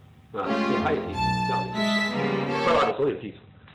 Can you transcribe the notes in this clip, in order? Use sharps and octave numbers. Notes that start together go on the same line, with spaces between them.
G#3 A3 C#4 F4 G4
F2
B1 A5
G#3 E5 A5 B6
C#3 F3 G3 G#3 A#3 B3
A#3 G4 A4 C#5